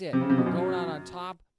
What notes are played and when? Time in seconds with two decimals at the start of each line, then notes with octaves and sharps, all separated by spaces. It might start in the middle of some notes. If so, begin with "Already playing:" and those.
0.13 C3
0.21 C#3
0.30 C3
0.38 B2
0.46 F#2